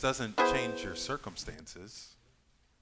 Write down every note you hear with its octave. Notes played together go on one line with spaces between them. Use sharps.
B3 E4 G#4 C5